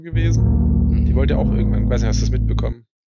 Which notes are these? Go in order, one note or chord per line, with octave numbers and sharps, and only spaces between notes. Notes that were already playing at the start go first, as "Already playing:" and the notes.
A1 A2 C4
A1 D2 F#3 A#3
A1 C#3 G#3 B3